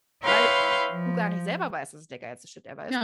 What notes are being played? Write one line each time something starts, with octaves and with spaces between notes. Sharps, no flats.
E4 B4 C#5 F5 G5 C6
F3